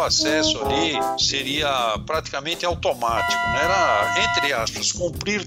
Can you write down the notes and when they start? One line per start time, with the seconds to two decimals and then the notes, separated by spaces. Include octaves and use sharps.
0.20 D#4
0.61 C#3 A3 C4 G#4
0.94 C3 E4 G4
1.29 A#1
3.16 F5 B5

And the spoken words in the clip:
acesso ali seria praticamente automático, né? Era, entre aspas, cumprir